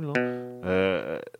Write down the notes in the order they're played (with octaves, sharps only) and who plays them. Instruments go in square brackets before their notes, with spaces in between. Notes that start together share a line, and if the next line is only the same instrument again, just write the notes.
[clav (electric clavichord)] B2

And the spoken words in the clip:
Là. Euh,